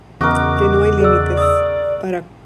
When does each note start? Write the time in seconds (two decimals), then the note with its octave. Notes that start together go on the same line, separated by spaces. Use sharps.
0.21 E2 C#3 F#4 A#4 D#5 D6
1.00 G#4 D5 E6
1.37 D#6 E6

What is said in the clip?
que no hay límites para,